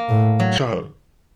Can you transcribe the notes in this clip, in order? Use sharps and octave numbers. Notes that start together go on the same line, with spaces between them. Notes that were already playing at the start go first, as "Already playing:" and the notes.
Already playing: A#3
A2
F#3